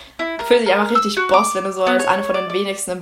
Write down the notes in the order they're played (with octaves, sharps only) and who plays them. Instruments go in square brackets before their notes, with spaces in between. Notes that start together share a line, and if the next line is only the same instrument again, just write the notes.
[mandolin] E4
A#4
A#4
E6
F#4
D6
B3
C#5
D5
D5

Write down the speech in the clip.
Du fühlst dich einfach richtig Boss, wenn du so als eine von den wenigsten im